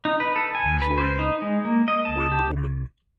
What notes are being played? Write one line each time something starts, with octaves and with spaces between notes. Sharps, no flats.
D#4
B4
A4
G#5
B4
C5
D#4
G#3
A#3
D#5
A5
G4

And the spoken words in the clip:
usually, when the woman